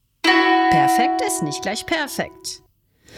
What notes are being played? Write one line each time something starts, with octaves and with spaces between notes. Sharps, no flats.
E4 F#4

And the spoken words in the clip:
Perfekt ist nicht gleich perfekt.